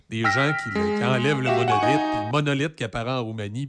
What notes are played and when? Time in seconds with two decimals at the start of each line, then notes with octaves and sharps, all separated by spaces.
0.24 G5 E6 F6 A#6 B6
0.75 G#3
1.46 F#4 G4 E5 F5 E7
1.68 F#5 G#5 C#6
1.83 D#4 D#5 G#5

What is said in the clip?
des gens qui, le- qui enlèvent le monolithe, puis le monolithe qui apparaît en Roumanie,